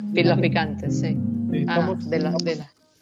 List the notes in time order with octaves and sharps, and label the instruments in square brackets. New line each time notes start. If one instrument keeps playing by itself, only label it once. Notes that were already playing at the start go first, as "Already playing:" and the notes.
Already playing: [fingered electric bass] G#3
[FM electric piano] C3 D#3 G3 C4
F2
C3 D#3 G3 C4
[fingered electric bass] G#3
[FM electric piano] G#2 [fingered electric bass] A#3
[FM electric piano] F3 C4 F4
G#2
F3 C4 F4